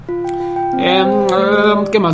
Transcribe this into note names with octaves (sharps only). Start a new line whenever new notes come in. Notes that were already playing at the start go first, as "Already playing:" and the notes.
F4
G5
F4
G5
C4
G5
C5
C5
A3
G4
D5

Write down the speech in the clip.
Em, ¿Qué más?